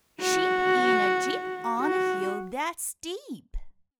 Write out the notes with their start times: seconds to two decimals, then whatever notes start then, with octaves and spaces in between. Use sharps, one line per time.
0.21 F#4
1.80 F#4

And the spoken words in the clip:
Sheep in a jeep on a hill that's steep。